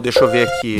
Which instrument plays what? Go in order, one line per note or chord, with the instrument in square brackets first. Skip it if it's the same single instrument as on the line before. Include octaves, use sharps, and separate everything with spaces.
[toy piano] C5 [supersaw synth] F5 F6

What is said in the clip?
Deixa eu ver aqui.